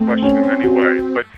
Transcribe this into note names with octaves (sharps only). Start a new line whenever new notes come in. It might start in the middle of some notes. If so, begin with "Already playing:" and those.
Already playing: A3 C4
C#4
F#4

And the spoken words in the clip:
question in any way, but